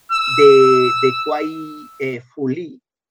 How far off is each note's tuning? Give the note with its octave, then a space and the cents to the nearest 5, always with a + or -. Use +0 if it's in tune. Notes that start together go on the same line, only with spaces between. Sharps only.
E6 -5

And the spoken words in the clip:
de, de Kwai eh, Fuli,